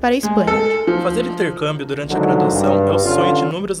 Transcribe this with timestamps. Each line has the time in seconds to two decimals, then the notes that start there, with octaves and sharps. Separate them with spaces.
0.23 G#3
0.47 A4
0.87 F3
2.10 D3 D#3 F3 F#3 G#3
2.51 G2
3.04 D3 C#4 F4